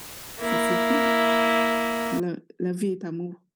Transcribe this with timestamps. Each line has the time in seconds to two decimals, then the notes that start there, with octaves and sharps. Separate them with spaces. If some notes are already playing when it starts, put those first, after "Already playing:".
0.40 A#3 E4